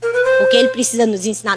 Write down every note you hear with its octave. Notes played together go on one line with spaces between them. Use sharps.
A#4
B4
C5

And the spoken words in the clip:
Porque ele precisa nos ensinar.